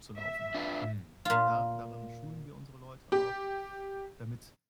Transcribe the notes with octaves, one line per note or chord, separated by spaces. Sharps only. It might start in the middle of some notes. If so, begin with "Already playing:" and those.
E5
D4 F4 B4
A#2 F4
G4